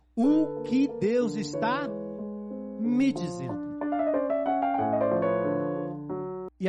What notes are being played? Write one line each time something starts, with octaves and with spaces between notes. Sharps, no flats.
D3 A4 B4
A#3
A#3
D3
E3 B4 C#5
G#3
G#3
C4
D3
F3
D4
D4
F5
E5
D#5
C#4 C5 D5
D5 E5
C#4 E5 F#5
F5 G5
G5
A2 F#5 G#5
D#5
C5 D5
F3
B4 C#5
D3
D3
F#3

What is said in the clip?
o que Deus está me dizendo? E